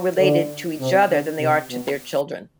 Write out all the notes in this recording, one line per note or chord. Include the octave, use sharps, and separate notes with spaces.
D3
C3
D3
C3
B2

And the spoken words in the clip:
related to each other than they are to their children.